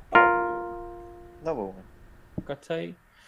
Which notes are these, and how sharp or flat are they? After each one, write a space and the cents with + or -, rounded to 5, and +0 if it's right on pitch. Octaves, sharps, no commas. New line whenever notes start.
F4 +0 A#4 +0